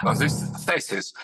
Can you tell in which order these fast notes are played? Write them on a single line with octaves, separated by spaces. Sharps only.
G3 D#3 B2